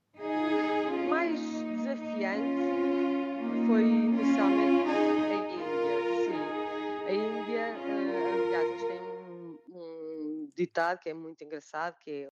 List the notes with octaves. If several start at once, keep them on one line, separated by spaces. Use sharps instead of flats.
D#4 G#4
C#4 F4
A#3 D#4
A#3 D#4
C#4 F4
A#3 D#4
C#4 F4
D#4 G#4
F4 A#4
D#4 G#4
D#4 G#4
C#4 F4
F4 A#4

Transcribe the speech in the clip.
Uh, mais desafiante foi inicialmente a Índia, sim. A Índia, uh, aliás, eles têm um, um, ditado que é muito engraçado, que é